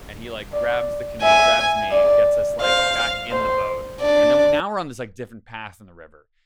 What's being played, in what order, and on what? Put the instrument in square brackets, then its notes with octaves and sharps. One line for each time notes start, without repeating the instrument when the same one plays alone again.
[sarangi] D5
[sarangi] E5 [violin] G#5
[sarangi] D5
[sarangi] C5 [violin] F5
[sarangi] C5
[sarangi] D4 [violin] D5